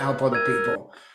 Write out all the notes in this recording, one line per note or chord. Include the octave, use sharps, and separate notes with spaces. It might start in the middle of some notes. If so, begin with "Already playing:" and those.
Already playing: B4
A#4 E6 G#6 D#7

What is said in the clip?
help other people.